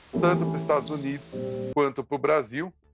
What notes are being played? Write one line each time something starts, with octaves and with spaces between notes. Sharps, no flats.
E3 A3 C#4 E4 G4
A#2 G3 C4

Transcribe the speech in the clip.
tanto para os Estados Unidos quanto para o Brasil,